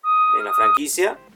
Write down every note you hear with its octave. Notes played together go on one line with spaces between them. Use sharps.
D#6
F6
D#6